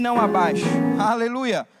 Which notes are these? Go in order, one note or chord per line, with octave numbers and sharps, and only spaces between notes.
F#2 G#3 F4
A2 E3 A#3 B3 C#4